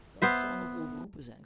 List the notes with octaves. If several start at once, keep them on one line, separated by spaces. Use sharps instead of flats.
B3 C5 E5